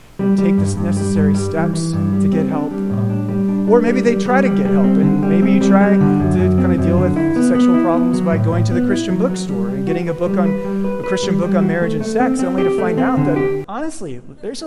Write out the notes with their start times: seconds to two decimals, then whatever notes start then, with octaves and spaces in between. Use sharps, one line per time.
0.19 G3
0.38 G3
0.57 G2
0.77 G2
0.97 G3
1.15 G2
1.35 G3
1.55 E3
1.74 E3
1.93 G2
2.12 G3
2.32 C4
2.51 D4
2.71 G3
2.91 A2
3.10 D4
3.29 G3
3.49 D4
3.67 D4
3.87 G3
4.06 G3
4.26 G3
4.45 G3
4.65 G3
4.84 C4
5.03 D3
5.23 G3
5.42 C4
5.61 G3
5.81 G3
6.01 D3
6.20 F#2
6.39 F#2
6.58 C4
6.78 F#2
6.97 D3
7.16 E4
7.36 B3
7.55 B3
7.74 E4
7.94 B3
8.13 F#3
8.32 A2
8.52 A2
8.71 B3
8.91 E4
9.10 F#3
9.29 F#3
9.49 G3
9.68 G3
9.87 F#4
10.07 B4
10.26 G3
10.46 B4
10.65 G3
10.84 B4
11.04 B4
11.23 G3
11.43 G3
11.61 F#4
11.82 A3
12.00 A3
12.20 C4
12.39 C4
12.58 G4
12.78 A3
12.98 C4
13.17 D3
13.36 G4